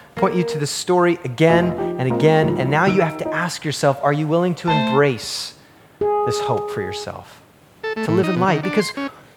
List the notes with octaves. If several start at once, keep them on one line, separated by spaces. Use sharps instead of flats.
A#3
F1 A#1 E4 F4 D#5
F3 D#4 G4
G#3 A#3 C4 F4 G#4 A#4
D2 A2 D#3 F3 G3
D#3 E6 D7
D#4
A3 C5 A5
G#4
A4
A3
A2
D#4
B2
D#3
D4
C6
C#4